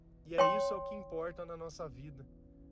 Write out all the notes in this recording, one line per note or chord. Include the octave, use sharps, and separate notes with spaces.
C#5 G5 C6